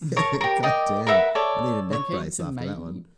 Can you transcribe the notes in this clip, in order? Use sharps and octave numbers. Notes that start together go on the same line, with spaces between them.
A#4 C#5 A5 C#6
G4 A#4
A#4 D5 D#5 G5
A#4 B4 E5 F#5
A4 C#5 D5
C#5